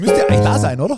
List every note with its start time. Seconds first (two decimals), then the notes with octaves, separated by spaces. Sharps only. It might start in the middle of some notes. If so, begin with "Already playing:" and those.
0.07 G#4 A#4 C#5 G5
0.29 G#2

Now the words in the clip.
müsste ich- eigentlich da sein, oder?